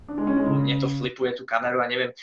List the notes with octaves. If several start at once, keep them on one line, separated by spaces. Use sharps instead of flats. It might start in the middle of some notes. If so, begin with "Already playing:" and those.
D4
G#3
C#4
G#3
C#3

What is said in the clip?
lebo mne to flipuje tú kameru a neviem.